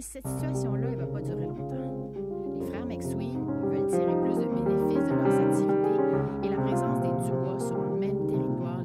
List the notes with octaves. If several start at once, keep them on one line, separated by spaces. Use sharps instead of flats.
C2
C2
G3
C3
A#4
C#3
D#4
G#3
F4
C#3
C4
G#3
G#4
G3
F4
C#4
F2
F2
F3
C3
G4
G#2
C#4
G3
G4
F3
D#4
C4
A#3
D#2
G3
D#3
C#4
C3
G3
D#3
G3
G3
G#4
C#4
C#2
C#2
G3
C3
F4
A#2
C4
F3
C3
C3
A#3
G3
G3
C#2
D#3
C3
A#2
A#2